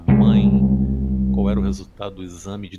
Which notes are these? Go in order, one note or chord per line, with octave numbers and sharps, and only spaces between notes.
C2 G3 G#3